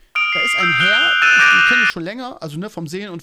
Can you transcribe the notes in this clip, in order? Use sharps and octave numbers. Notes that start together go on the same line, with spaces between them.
D#6 F6 D7 F7
C7
E6 G6
E6 F#6 D7 F7 G7
E6 F#6 A6 D#7 E7
D6 F6 G6 A#6 D7 E7